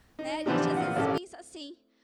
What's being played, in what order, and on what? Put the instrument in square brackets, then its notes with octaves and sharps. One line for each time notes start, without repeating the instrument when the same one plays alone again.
[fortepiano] D#4
E3 F3 B3 C4 D4 G4
A#2 F#5
A1 C#4 G4 A4